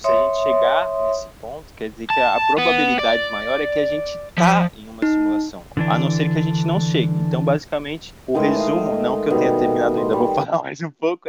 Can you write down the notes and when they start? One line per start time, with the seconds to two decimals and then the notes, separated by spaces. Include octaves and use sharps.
0.04 C#5 E5 C6 D#6
2.10 A5
2.58 B3
2.99 D5
4.38 F3
5.02 D#4
5.77 D3 E3 D4
8.35 D#3 E3 G#3 A3
8.56 D#5 F5
9.30 B2 D#3 G3
9.97 C6
10.13 G3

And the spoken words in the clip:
Se a gente chegar nesse ponto, quer dizer que a, a probabilidade maior é que a gente tá em uma simulação, a não ser que a gente não chegue. Então, basicamente, o resumo, não que eu tenha terminado ainda, vou falar mais um pouco,